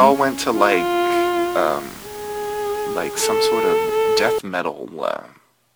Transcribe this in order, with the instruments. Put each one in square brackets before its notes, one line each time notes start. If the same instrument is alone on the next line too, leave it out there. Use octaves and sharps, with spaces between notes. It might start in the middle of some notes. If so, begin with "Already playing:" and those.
Already playing: [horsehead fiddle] C#4
F4
G#4
A4
A4